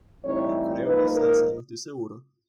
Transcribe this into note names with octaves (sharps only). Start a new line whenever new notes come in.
A2 E3 G3 C4 D#4 C#5
G#2 F3 A#3 D#4 B4
A#4